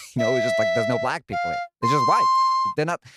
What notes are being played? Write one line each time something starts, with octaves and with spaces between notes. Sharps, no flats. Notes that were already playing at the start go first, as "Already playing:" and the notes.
E5
F5
C6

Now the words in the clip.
you know, it's just like there's no black people here. It's just white. They're not.